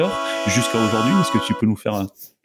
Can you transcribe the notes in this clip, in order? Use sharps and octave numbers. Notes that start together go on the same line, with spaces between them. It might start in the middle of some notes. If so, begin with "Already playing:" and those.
C#4 E4 B4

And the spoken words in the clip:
jusqu'à aujourd'hui. Est-ce que tu peux nous faire